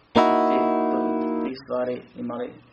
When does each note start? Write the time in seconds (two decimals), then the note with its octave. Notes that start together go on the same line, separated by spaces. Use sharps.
0.16 A#3 D#4 E4 F#4